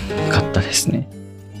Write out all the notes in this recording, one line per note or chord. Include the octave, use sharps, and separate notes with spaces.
G#3
D#3
G#3
C#4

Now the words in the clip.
かったですね。